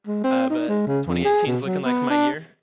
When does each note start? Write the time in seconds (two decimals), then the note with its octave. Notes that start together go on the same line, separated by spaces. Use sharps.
0.07 G#3
0.24 C4
0.50 D#4
0.69 G#3
0.87 C#3
1.08 F2
1.24 G#4
1.47 B2
1.65 F#3
1.85 B3
2.10 D4